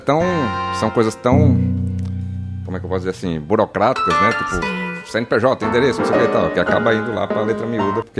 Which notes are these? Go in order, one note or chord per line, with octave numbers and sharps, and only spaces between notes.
F#2 C4 F4 A#4 C5 G5 C6
F#2 B2
E6
D4
F6
B4
E2 A4 C#6
E3 F3 G3 A#3 C4 D4
G#3 D4 C#5 D#5 F#5
G#3 G#4 F6 F#6
G#3
A2 A#5 C6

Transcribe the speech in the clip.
tão. São coisas tão. Como é que eu posso dizer assim? Burocráticas, né? Tipo, Sim. CNPJ, endereço, não sei o que e tal, que acaba indo lá para a letra miúda, porque.